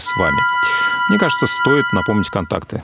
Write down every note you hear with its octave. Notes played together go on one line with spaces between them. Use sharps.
B5 F6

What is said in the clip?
с вами. Мне кажется, стоит напомнить контакты.